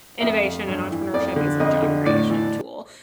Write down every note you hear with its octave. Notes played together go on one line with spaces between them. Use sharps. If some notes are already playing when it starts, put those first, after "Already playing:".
F2 E5
F2
G2
E3
F2 D5
D3
F2 D#5
D3
A2 D5
E3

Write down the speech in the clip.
innovation and entrepreneurship as a job creation tool.